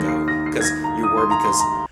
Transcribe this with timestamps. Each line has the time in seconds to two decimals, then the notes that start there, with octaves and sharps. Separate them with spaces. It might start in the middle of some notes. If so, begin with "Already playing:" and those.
Already playing: D#2 D#3 A#3 A#6
0.08 C7
0.28 A#6
0.46 C7
0.61 G#6
0.65 A#6
0.84 A#5
1.03 D#6
1.17 C6
1.31 A#5
1.44 C6
1.60 A#5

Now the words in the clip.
go because you were because